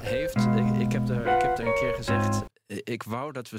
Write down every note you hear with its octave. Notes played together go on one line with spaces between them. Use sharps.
C5
B2 G#3 F5
F4 B4 F5 F#5
A#4 C#5
G#2 C4 F4 C5 C#5